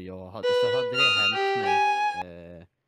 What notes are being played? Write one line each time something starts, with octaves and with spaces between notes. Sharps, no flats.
B4
D#6 F6
G4
G#5